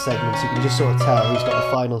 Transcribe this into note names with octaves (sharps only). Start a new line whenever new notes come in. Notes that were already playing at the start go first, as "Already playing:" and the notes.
Already playing: C#4 C#5
D#3
C#4
B2
B2
B2 D5
E5
B2
D#5
C#4
C#5